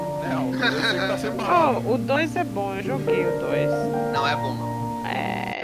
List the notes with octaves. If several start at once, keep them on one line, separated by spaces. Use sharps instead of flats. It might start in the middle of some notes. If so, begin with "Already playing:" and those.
Already playing: D3 F3 D5 A#5
C3 C5
D4
C5
C3 D5
F5
A#3
G4
A#2
A#3
D4
G3
D3 G4
A#4
D4
C5
D3 D5
F5
A#3
G5
A#2 A#5
D4
A#2
G3